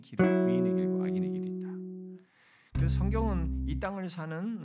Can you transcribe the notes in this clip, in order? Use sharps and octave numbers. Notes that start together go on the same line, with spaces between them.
F#3 E4
C2 C3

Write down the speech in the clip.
길은 의인의 길이고 악인의 길이 있다. 그래서 성경은 이 땅을 사는